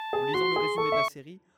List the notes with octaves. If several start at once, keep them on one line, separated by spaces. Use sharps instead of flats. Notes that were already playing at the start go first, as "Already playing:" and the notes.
Already playing: A5
G#4
F#4 C6
G#4
A4 C#6
E5